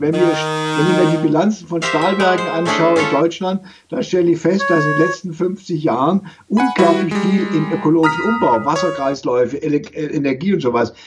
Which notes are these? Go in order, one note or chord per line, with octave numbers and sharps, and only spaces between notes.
D#3
G4 A#4 C5 E5 F5
E5
G#3
C5
A3 C#4 D4 E4 G#4 A4
C#4 E4 F4 A4 C#5
C#5
F#5 G#5 B5
G3 E4 F#4 B4
G3 G#3
A#5 D#6 F6 B6
C#5